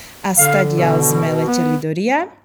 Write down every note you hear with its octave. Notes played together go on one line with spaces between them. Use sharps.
D3 F5
B2
B3